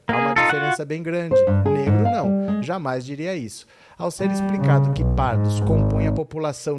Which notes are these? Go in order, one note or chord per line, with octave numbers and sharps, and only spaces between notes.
A#3 G#4
D#4 F4 A4
F4 F#4 F#5
C5
G2
G#4
G#2
F5
G3
G#3
G3
C#3
B1
G#2
G#1